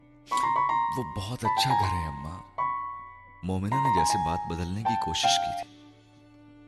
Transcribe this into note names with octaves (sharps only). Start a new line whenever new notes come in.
B5 C#6
A#5 C6
B5 C#6
A#5 C6
A5 B5
G5 A5
G#5 A#5
A#5 C6
B5 C#6
A#5 C6
A#5 C6
G#5 A#5
G#5 A#5
G5 A5
F5 G5